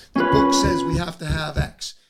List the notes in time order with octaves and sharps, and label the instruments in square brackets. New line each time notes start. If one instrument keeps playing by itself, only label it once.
[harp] C#4 F4 B4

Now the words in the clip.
The book says we have to have X.